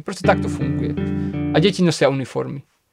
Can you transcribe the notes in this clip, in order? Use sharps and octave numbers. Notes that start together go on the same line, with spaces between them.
F2 D3 G3
F2 D3
F2 D3 G3
F2 D3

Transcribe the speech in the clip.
Proste takto funguje. A deti nosia uniformy,